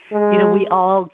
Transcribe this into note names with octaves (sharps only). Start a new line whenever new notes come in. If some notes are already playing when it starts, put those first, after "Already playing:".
G#3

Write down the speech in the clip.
you know, we all